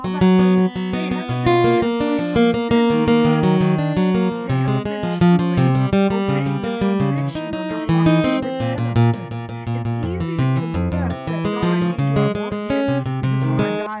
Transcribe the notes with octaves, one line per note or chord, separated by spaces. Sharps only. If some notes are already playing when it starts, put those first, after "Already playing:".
F#3
F#3
B3
B3
F#3
B3
B3
B2
F4
A#3
A#3
D4
F3
A#3
A#3
A#3
D#3
A#3
D#3
F#3
D#3
D4
F#3
A#3
F3
C3
G#3
G#3
F3
F3
F3
C3
G3
G3
G3
C#3
G3
A#3
G3
C#3
E3
D#4
D#4
A3
E3
D#4
C4
C4
A#2
A#2
A#2
A#2
A#2
A#2
A#2
A#2
F2
E3
C3
E3
F2
F2
C3
E3
G#3
F3
C#3
C#3
G#3
G#3
G#3
C#4
C3
C3
C3
D#3
G#3